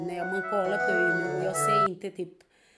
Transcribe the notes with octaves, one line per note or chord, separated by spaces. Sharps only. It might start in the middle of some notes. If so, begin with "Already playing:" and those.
Already playing: F#3
F#5
E5
E3 F#5
B3
A3
F#3
D3
E3
D3 E5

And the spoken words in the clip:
När man kollar på Umeå, men jag ser inte typ